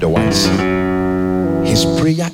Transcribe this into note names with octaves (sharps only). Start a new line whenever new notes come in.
A2 E3
F#2
G2
F#2
G2
F#2 F#3
E3